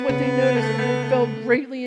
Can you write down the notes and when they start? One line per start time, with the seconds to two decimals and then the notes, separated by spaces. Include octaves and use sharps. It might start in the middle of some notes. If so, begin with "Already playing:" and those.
Already playing: B3
0.09 C#3
0.56 A3
0.79 B3
1.03 A3